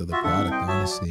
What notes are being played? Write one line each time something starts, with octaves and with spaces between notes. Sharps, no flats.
F4 F#4 E5
D3 A4 E5 F#5
C2
C5 D#5 G5
F#3 C#5 E5 A5
D5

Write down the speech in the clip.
of the product. Honestly,